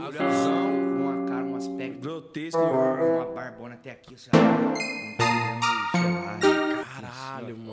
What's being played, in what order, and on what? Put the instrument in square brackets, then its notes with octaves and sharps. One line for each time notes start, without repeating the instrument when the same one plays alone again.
[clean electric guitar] F#3 C#4 F4 G4
[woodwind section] E3
C3
E3
[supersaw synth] E3 A3 A#3 C4 D4
C7 D#7
A#2 A5 A#5 D#6 C7 D#7
A#5 D6 D#6 F6
F3 C#7
D#4 G4 F6 A#6